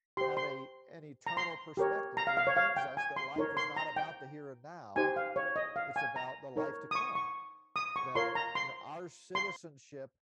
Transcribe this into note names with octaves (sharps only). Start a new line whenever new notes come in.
G4 C5 C6
C6
A#5
C6
G4 A#4 C#5
A#5
F5
F5
C#5
F5
G5
G#5
C6
D#4 A#4 C#5
C6
A#5
G5
D#4 G4 C5 G#5
F5
C#5
D#5
F5
G#5
A#5
D#4 A#4 C#5
D#6
C#6
C#6
D#6
C#6
F4 A#4 C#5 C6
A#5
C6
C6